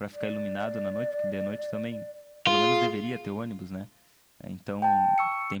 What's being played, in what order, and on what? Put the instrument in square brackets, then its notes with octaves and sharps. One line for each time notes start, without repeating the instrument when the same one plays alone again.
[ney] D5
[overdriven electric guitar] F4 [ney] G#4
[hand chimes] G5 A5
C#6 E6 C#7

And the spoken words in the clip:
ficar iluminado na noite, porque de noite também, pelo menos deveria ter ônibus, né? Então, tem